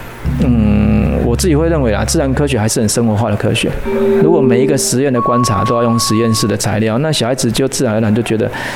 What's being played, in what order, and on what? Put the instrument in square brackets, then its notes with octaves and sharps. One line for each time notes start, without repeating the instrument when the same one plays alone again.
[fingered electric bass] C#2 F3 B3
[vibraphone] A3 A#3 G4
C#6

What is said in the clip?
嗯，我自己会认为啊，自然科学还是很生活化的科学。如果每一个实验的观察都要用实验室的材料，那小孩子就自然而然就觉得